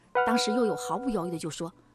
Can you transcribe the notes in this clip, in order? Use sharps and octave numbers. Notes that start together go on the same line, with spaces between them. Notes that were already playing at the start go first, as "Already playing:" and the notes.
B4 F#5 F6